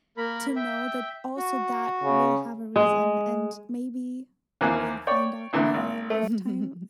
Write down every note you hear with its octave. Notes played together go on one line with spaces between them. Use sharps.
A#3 A#4 B5
E5 G5
F#4
C#3
G#3
D#2 E3 F3 A#3 G#5 F#6
C#5 D5 G5
A#1 E2 D3 E3
G#1
A3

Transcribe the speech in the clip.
to know that also that will have a reason. And maybe we'll find out in another lifetime.